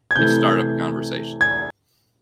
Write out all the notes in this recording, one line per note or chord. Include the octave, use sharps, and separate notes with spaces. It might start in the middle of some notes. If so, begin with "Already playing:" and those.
G#6
C3 E3 A3 G6
G#6